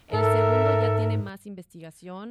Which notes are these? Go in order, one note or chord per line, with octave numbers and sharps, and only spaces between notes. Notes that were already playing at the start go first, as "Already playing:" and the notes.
G#2 A4 A#4 E5